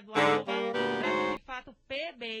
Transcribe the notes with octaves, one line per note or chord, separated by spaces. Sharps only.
G#2 D3
G3 A#3
D2 A#2 B3 G4 B4
D2 G#2 F#4 C5 C#5